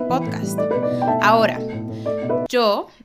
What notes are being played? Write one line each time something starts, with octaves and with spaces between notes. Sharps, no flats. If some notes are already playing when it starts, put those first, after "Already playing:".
Already playing: B3 B4 E5
E3
A2
G3
A3 D5
B4
B2
D5
B2
G5
A3 E5 A5
B2
B2
A3
A2
A2
A3 D5
B2
B4 E5